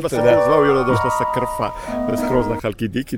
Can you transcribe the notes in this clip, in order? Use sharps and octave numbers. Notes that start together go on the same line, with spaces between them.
B4 D5 G5 A#5
G5 C#6 D6
F#5 C#6 D#6 F6
D#5 A#5 B5
A3 B3 D#5
D#4 A#4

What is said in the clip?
pa sam da. zvao i ona došla sa krfa skroz na Halkidiki